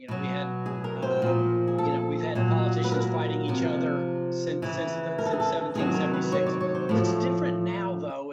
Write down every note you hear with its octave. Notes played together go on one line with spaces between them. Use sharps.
B2 F#3
G#4
A#4
C5
A#2 F3
G#4
A4
A#2 F#3
B4
A#4
C3 F3
C#3 E3
A#4
A4
G#4
A4
C3 D#3 F#3 G#4
A#4
B4
C#5
D5
C#5
C5
A2 F3